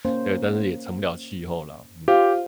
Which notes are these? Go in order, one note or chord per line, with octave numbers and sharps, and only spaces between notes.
A#3 C#4 C5
F4 G4 C5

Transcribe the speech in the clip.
对，但是也成不了气候啦。嗯，